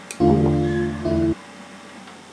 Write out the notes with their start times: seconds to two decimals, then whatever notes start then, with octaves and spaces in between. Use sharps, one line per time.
0.20 E2 D3 A3 D4 F4
1.05 E2 D3 A3 D4 E4